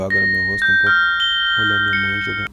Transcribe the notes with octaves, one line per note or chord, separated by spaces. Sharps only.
A#6
G6
F6
G7
C#7